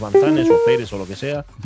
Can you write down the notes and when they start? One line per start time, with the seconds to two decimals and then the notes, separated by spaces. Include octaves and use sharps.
0.15 G4
0.26 D#4
0.38 E4
0.50 A#4